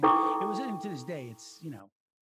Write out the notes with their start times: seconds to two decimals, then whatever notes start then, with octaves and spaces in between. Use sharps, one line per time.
0.03 D#4 E4 A4 G5 C#6 D6